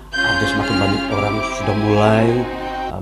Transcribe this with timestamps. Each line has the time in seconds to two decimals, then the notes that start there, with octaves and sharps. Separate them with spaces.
0.12 C#4 F4 G#4 G6
0.61 F6
1.11 C4 E4 G4 D6
1.60 G#5
2.10 C4 D#4 F#4
2.60 G5